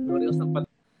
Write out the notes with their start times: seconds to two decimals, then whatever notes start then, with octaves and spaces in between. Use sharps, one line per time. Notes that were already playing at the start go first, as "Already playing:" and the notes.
Already playing: C4
0.09 F4
0.30 D#3